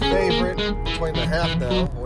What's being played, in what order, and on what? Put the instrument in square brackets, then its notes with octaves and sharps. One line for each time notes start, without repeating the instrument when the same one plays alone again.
[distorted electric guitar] C#4 [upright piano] G#4
[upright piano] A#4
G#4
[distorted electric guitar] A#3
G#3
E3
E3
E3
[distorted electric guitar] F#3 [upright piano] F#4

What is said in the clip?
favorite, or 20 and a half now.